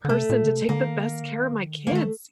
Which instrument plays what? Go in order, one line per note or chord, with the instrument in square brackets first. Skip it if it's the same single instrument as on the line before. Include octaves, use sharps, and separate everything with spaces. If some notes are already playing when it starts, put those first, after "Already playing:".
[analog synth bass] D3
[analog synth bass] C3 [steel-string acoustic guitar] A3
[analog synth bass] A#2
D3
C3
[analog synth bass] D3 [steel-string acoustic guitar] A#3
[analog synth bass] D#3
D3
D#3
D3
D#3
D3
D#3
D3
[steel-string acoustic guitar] A#3
[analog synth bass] D#3 [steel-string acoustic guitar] A3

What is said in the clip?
person to take the best care of my kids,